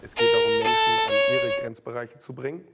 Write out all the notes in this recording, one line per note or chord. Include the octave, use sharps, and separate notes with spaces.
A#4
A4
C#5